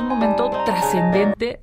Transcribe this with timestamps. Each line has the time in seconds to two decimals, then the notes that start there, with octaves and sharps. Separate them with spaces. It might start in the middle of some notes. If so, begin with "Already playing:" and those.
Already playing: C4 D#4
0.10 G#5
0.21 G3 A5
0.52 C4 D#4
0.60 A#5
0.71 A5
0.82 C#3 G#5
0.97 D#5
1.12 F#3 A#3 D5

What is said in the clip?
un momento trascendente